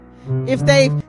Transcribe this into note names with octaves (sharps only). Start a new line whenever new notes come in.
C3
D3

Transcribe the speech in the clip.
if they've